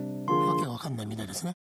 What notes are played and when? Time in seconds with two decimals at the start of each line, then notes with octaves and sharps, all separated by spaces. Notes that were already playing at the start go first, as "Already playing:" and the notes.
Already playing: C3 G3 D4
0.27 D3 F3 A#3 F4 G#4 C6